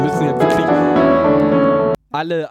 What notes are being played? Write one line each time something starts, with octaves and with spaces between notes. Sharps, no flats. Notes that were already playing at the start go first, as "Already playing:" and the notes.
Already playing: F#2 F#4 A4
E3 B3
F#2 E4 G#4
E3 B3 D4 F#4
E2 C#4 E4
D3 A3 D4
E2 C#4
A3